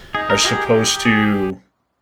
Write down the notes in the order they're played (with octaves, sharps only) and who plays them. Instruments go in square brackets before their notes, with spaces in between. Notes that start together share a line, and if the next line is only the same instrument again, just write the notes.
[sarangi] D#4 [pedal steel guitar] G#4
[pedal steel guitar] A#4
[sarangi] G4 [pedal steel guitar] G#4
[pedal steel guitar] G#4